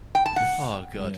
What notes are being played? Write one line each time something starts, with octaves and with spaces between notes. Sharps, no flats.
G5
A5
F#5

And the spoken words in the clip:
Oh god.